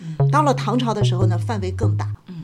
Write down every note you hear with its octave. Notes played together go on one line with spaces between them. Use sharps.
C#3
B2
A2
G#2
F#2
G#2